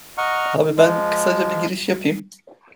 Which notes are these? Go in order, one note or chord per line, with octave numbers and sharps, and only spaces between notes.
D#5 F#5 A#5 C#6 F6
F3 G#3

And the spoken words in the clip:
Abi ben kısaca bir giriş yapayım.